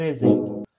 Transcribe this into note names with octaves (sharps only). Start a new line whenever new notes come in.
G#2 B2